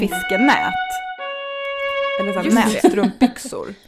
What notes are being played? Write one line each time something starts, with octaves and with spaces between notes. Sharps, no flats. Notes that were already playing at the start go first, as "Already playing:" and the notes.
F#5
C#5